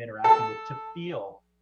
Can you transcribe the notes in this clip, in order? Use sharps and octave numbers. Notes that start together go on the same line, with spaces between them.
A4